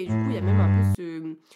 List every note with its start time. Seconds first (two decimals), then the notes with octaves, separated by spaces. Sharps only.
0.08 A2
0.43 G2